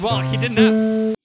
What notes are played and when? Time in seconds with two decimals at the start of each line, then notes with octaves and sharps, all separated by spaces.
0.10 C3
0.57 A3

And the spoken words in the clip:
Well, he didn't ask.